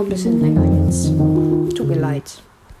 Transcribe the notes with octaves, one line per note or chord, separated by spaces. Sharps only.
F#3
A#3
D#3
F2
F2
F2
D#3
D#3
F4
F4
F4
C#3
C#4